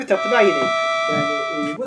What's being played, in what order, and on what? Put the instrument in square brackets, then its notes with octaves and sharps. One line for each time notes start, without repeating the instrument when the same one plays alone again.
[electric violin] E5 D6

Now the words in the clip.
ve tapınağı yine yıkıyor. Yani e, bu